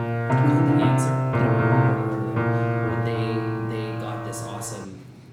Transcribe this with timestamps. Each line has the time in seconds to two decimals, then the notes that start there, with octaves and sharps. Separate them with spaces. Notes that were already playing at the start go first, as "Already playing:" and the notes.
Already playing: A#2
0.30 C3
0.43 D3
0.56 E3
0.68 D3
0.81 C3
1.33 A#2
1.45 A2
1.59 A#2
1.72 C3
1.84 A2
2.36 A#2
2.83 A2
2.88 A#2
3.14 A2